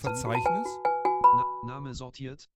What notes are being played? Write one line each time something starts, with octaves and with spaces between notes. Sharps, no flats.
B4 A5
F#4
A5
B4 G#5
F#4
B4 G#5
F#4 G#5
B4 B5